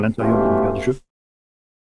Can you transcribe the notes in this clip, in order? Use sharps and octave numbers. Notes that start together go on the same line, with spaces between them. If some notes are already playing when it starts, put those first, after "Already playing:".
B2 E3 A3 C#4 F4 G4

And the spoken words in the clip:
l'intérieur de l'univers du jeu.